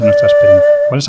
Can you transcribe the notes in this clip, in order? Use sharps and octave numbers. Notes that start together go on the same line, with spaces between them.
D5